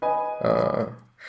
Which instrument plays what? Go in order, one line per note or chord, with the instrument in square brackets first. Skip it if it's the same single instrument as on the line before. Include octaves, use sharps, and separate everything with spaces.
[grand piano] B4 D#5 G#5